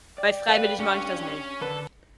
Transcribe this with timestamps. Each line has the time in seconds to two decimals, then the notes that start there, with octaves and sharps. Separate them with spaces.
0.18 D5 G5
0.48 A4 B4 F5
0.79 C#4 D4 G4
1.61 D3 A4 B4